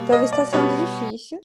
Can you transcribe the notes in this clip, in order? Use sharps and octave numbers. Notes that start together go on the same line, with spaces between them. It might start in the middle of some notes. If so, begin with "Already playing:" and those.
Already playing: B2 G3 A#3
D#5
D5
B2 G3 B3 C#5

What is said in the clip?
Então está sendo difícil.